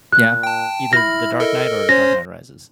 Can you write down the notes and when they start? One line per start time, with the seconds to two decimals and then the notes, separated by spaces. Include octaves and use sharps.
0.12 A#2 F#6
0.43 G5 A5
0.93 E4 B5 F6 A#6
1.40 A4 A#4 D#5
1.89 C#4 C5 C#5 A#6